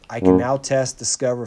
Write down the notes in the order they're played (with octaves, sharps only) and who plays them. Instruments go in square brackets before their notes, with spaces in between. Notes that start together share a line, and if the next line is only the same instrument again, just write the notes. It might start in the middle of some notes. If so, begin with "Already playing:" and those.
[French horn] F#2